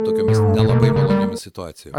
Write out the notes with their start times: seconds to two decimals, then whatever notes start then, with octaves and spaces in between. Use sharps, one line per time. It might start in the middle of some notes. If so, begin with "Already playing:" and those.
Already playing: A3
0.28 A2
0.38 G#2
0.48 G2
0.59 A2
0.69 B2 A#3
0.82 C3
0.96 C#3
1.10 G3